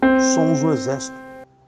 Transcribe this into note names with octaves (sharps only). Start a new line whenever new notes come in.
C4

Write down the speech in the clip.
somos um exército.